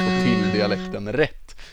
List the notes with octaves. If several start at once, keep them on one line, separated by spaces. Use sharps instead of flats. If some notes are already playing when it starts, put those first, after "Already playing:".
Already playing: F#3 F#4